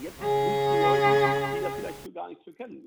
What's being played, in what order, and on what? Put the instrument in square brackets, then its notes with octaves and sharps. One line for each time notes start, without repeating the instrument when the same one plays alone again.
[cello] C#3 G#4